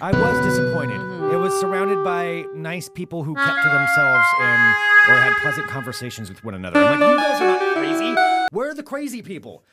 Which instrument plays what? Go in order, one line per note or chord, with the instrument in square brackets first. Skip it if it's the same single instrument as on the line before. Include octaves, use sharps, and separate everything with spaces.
[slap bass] B2 D3 F#3 [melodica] B4
[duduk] G4
[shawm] C#4
F5
C6
G#4
[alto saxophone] D4
D5
G#5
F#4
G4
E4
F#5